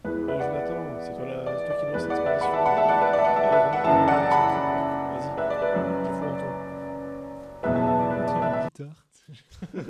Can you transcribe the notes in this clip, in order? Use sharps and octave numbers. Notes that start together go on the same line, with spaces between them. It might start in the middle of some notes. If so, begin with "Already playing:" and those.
E2 E3 B4
B4 E5
D5 F#5
D5
D5
E2 E3 B4
D5 F#5
B4 E5
F#5 B5
E5 A5
F#5 B5
E5 A5
D5 F#5
B4
D5
E5
D5 F#5
E5 A5
B4 E5
F#5
F#1 F#2 E3 E5 A5
D5 F#5
F#5 B5
B4 E5
D5
B4
F#1 F#2 F#3
D5
F#1 E2 B2 F#3 B4 E5
E5 A5
E5 A5
D5
B4
D5
B4 E5
E5